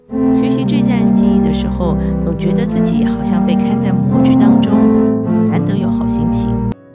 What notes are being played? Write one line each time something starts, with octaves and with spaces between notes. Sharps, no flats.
D2 C3 A3 C4
G3 A#3
C2 C3
E3 G3
A1 A2 E3 G3
F3 A3
G3 A#3
G1 F2 C3
A3 C4
G3 A#3
A1 A2 A3 C4
F3 A3
D3 F3
A#1 A2 G3 A#3